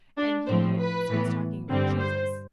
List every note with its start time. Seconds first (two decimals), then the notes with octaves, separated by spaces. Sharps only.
0.17 D4
0.47 A2 F3 C4 C5
0.78 B4
1.08 A2 E3 B3
1.69 G2 D3 G3 C4
1.99 C5